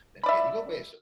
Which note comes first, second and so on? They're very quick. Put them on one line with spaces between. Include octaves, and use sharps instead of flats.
B5 D5 E5